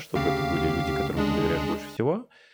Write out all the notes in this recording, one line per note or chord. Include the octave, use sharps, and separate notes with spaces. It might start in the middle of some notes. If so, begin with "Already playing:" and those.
D2 C#3 G4 F5
G#3 D4 G#4